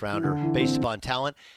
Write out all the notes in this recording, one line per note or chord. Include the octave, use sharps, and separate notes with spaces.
E3
D3
E3
C4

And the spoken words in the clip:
rounder based upon talent,